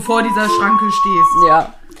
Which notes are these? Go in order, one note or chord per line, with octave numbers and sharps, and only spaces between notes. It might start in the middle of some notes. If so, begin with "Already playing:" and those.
C#4 B5
B5
F4 A4 C6
C#6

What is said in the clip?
vor dieser Schranke stehst. Ja.